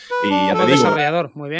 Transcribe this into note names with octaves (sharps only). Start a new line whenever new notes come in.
B4
D4
A4
A4
A#4
F#5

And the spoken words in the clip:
Y como desarrollador, muy bien.